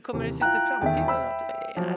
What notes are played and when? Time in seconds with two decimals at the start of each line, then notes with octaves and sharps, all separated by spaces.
0.13 D#2 C3 E3
0.41 E4 F4 G5 A#5 F#6
0.82 D#1 E2 D#3 E5 G5
1.07 C5 B5 E6
1.77 F3 F#3 F#4